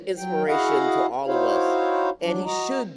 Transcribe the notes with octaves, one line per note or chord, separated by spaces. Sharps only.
F#3 G5
E4 F#4 G#4 D#5 F5 F#5
D#4 E4 F#4 C5 C#5 F5
F#3 D4
F#4 D#5 A#5